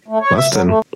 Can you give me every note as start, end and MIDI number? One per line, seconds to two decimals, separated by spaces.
0.08 0.18 57
0.21 0.33 73
0.35 0.48 76
0.50 0.62 54
0.66 0.79 57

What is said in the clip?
Was denn?